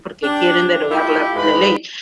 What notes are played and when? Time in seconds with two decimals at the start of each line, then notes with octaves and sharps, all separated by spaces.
0.23 D4 G4
0.90 A3 E4 F4 G4
1.35 G#2 G#3 B4 B5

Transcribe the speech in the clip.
porque quieren derogar la, ley.